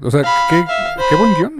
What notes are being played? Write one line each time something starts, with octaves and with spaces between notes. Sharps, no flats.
F5 B5
E5 F5
C5 B5